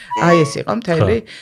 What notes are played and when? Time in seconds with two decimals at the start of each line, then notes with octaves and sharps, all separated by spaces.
0.11 B5
0.16 A2
0.29 C#6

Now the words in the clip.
აი ეს იყო მთელი